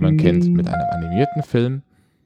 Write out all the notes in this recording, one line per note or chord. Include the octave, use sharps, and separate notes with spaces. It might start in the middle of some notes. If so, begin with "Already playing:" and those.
D#3
F3
F5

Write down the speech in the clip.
man kennt, mit einem animierten Film